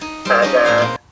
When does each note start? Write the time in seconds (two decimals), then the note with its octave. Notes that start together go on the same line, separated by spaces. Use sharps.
0.01 D#4
0.25 G3 C5
0.42 C#4 D#4 F4 G#4 A4 D#5
0.65 A2 A#4 C5 F5
0.78 A#2 C4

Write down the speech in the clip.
Aber